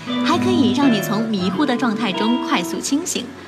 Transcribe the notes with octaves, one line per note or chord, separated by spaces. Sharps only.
A3 B3 B4 D5
G#2 B2
D#2 F4 C#5 D5 E5
G2 F#3
D3
E4 A#4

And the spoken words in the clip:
还可以让你从迷糊的状态中快速清醒。